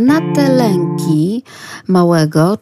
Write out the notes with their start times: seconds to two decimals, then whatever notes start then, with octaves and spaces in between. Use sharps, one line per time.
0.08 D3 F3